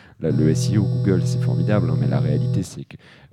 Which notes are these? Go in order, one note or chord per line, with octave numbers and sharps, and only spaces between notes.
B2 E3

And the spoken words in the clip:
le SEO Google c'est formidable, hein, mais la réalité c'est que